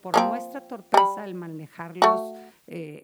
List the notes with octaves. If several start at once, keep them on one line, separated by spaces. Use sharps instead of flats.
F3 A#3 C4
G3 B5
A3 F#4